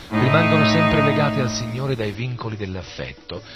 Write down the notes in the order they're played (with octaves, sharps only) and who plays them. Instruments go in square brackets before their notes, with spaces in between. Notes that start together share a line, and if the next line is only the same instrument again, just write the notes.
[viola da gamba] A2 D#4